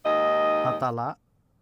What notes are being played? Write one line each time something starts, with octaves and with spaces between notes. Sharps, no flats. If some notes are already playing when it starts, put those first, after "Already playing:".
D#2 G#2 D#5